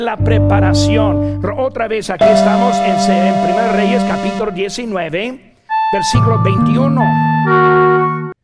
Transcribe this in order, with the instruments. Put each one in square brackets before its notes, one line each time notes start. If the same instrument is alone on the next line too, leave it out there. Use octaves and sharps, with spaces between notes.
[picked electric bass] G1 [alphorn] D4
[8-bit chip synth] G3 [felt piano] E5 [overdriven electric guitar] F5
[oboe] A5
[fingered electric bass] A2 C3 E3 [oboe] D5
[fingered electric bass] D#3 A#3
[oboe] A5
[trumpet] F#4 [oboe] A#4
[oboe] C#6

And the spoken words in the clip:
la preparación. Otra vez aquí estamos en, en 1 Reyes capítulo 19, versículo 21.